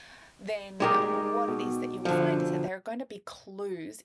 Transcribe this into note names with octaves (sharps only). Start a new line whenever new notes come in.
G#3 D#4 G4 A#4 D5 G5
B2
D3 F3